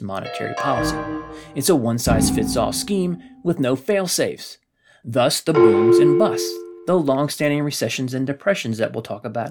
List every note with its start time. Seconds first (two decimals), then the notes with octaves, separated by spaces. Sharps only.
0.25 B4 D#5 F5
0.57 G4 D5 E5 C6 C#6 G#6
0.77 A1 D#3
2.07 B3 C4
5.55 F4 A4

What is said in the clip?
monetary policy. It's a one size fits all scheme with no fail safes. Thus, the booms and busts, the long standing recessions and depressions that we'll talk about